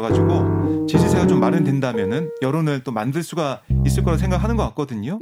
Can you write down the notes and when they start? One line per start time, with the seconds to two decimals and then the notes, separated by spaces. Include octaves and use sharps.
0.10 G1 E3 F#4
0.64 D#3
0.94 F1 B1 F3 G#3
1.22 F#3 D4
1.94 A#4
3.70 C2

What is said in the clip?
가지고 지지세가 좀 마련된다면은 여론을 또 만들 수가 있을 거라 생각하는 것 같거든요.